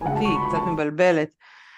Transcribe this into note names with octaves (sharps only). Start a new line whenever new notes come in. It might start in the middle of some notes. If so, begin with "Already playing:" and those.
G#5
D2 C#3 G#3 F#5
A5
C#6
B5
C#6
A5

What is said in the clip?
אותי, קצת מבלבלת,